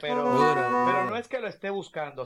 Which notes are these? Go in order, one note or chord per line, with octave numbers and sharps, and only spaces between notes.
B3
B3
F#4
F#4
B3
F#4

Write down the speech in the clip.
Pero, pero no es que lo esté buscando.